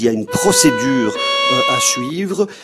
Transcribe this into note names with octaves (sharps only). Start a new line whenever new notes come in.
B4
C#5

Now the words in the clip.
Il y a une procédure à suivre.